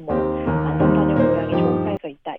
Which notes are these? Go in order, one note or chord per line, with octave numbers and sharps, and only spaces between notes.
D#2 D#3 C4 G4
D#2 D#3 A#3
D#2 D#3 G3 C4 D#4
A#2 A#3 D#4 C5
G2 F3 D#4 G4